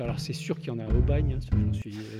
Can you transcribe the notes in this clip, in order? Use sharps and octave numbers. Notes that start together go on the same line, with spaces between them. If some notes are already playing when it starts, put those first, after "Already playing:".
D3 E3
E1 B1
E2 G#2